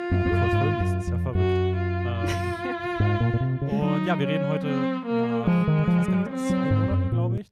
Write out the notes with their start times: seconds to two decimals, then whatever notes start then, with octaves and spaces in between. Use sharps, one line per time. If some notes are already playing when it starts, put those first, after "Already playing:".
Already playing: F4
0.11 F#2
0.26 F2
0.32 F#2
0.52 G#2
0.80 F#2
1.07 F2
1.35 F#2 F#4
1.76 F4
2.17 F4
3.00 G#2
3.20 A#2
3.34 A#2
3.40 C3
3.61 C#3
3.72 G#3
3.82 F#3 D#4
4.23 C#4
4.65 C4
5.06 A#3
5.47 F3 G#3
5.67 D#3
5.87 F3
6.08 F#3
6.29 C4
6.49 F#3
6.70 G#2
6.91 F#2
7.12 A#2